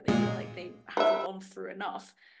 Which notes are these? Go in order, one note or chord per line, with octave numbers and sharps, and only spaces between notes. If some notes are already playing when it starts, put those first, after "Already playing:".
A#2 G#3
G3 E5